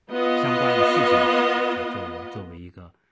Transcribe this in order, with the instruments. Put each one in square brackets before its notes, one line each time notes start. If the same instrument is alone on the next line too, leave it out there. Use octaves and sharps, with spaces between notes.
[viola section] B3 F4 D#5